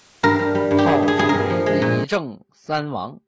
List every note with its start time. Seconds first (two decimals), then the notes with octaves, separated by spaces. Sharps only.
0.23 G2 A#4
0.39 G3
0.55 G3
0.71 G2
0.78 G4
0.86 G2 G#4
1.03 G2
1.08 G#4
1.18 G2 G#4
1.29 A#4
1.34 G2
1.50 F3
1.66 G#3
1.82 A#2